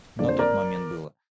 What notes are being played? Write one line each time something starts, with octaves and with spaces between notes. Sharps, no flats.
F2 D3 F3 A#3 D5
C5
A#4 D5